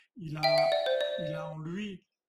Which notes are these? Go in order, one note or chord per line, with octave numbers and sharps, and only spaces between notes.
E5 G5
F#5
D5
C5
D5